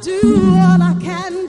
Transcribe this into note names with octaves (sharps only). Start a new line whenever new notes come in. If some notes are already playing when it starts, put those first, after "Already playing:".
A#3
D4
G#3
G3
F3